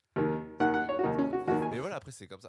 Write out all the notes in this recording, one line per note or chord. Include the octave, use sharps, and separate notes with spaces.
D#2 D#3
D#2 D#3 F#5
F#5
C#5
F#4
D#2 D#3 D#4
C#4
F#4
D#2 D#3 F#4
G#5